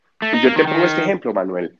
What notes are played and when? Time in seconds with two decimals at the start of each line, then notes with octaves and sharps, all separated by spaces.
0.22 A3
0.33 D#4
0.45 A#3
0.56 D#3
0.67 D#3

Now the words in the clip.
Y yo te pongo este ejemplo, Manuel.